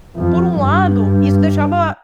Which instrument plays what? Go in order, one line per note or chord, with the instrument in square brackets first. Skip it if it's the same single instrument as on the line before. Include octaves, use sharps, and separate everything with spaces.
[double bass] F2
G2